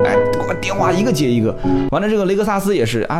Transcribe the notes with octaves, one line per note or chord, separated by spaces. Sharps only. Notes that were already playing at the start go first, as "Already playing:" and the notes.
Already playing: G#2 G#3 B3 B4
B4
C#3 F#3 C#4 E5
C#3 F#3 C#4